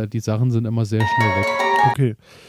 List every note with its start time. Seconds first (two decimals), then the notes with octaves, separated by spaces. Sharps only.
1.00 A#5
1.20 C#5
1.43 C#5 B5
1.59 G4 A#5
1.79 G#5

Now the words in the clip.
äh, die Sachen sind immer sehr schnell weg. Okay.